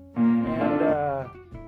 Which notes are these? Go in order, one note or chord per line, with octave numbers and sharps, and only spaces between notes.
A#2 A#3
C4
A3 D4 F4 A4